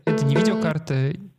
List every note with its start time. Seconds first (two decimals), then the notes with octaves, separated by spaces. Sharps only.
0.07 A3
0.36 A3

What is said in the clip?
это не видеокарты,